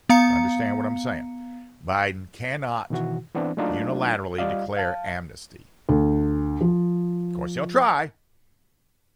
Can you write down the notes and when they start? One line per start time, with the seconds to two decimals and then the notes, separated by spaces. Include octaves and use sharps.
0.09 B3 F5 A#5 C#7
2.90 B2 D#3 E3 F#4
3.35 E3 B3 C4 D4
3.57 F#3 A3 A#3 D4 D#4 F4
4.38 G3 F4 D5 D#5 F5
4.77 F5 A5
5.89 D2
6.61 F3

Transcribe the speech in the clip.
Understand what I'm saying? Biden cannot unilaterally declare amnesty. Of course, he'll try.